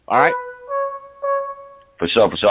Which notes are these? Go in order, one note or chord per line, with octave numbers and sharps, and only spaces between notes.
B4
C#5
C#5